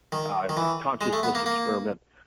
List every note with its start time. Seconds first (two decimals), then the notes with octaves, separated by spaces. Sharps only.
0.12 D#3
0.49 D#3
0.57 E3
1.01 G#3
1.13 A3
1.23 B3
1.35 A#3
1.46 A#3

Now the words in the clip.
uh, consciousness experiment